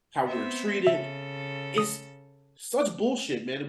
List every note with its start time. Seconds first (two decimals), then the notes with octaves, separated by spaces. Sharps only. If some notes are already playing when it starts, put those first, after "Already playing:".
0.24 B3 C4 E5
0.87 C#3 A4 E5
1.78 D#6